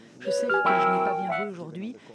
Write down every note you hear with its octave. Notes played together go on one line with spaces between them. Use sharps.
B4 C#5
G4 G#5 F6
F#3 C4 E4 A#4 G5
E4 E5 F#5